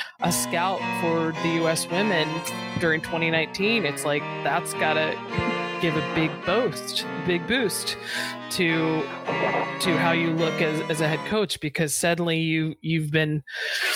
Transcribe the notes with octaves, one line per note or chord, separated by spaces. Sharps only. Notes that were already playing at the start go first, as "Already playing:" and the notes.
B2 G#3 B4
A#2 F#3 A#3
C3 F3 G#3 B4
C5
D3 F3 A#3 C5
A#2 F#3 A3
B2 F#3 A#3 B4
A4
C#3 E3 G3 G#4
D#3 G3 A#3 G4
A#2 G3 A#3
D3 F3 A#3 F4
C#3 F3 A#3
B2 G#3 F#4
G4
C3 D#3 F#3 A#3 A4
A#2 G3 A#3 A4
G#4
B2 G#3 E4
D#4
C3 F3 A3 G4
C#5
C#3 E3 G3 A#3 C#5
C3 E3 G3
D#3 G3 A#3 C5
B4
C#3 F3 G#3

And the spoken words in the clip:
a scout for the US women during 2019, it's like that's gotta give a big boost, big boost to to how you look as as a head coach because suddenly you you've been